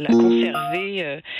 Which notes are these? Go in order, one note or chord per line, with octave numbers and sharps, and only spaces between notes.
A#3 F4
F5 D#6